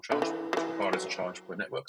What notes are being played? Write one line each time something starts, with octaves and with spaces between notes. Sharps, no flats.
D3
E3
F#3
E3
F#3